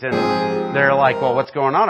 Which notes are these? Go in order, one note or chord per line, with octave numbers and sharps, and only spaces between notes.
G#2 F3 C4 G4 G#4
A#4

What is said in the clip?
And they're like, well, what's going on?